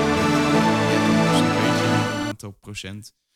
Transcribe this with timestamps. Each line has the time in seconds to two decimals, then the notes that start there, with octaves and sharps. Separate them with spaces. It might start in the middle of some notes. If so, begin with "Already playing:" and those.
Already playing: E2 D3 A3 D4 D6
0.17 E6
0.53 A2 E3 A3 D4 A5
0.91 D6
1.26 A2 E3 B3 D4 E6
1.63 F#6
1.99 D4 F#6